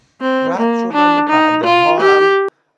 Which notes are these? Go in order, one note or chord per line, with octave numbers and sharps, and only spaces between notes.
C4
A#3
D4
D#4
F4
G4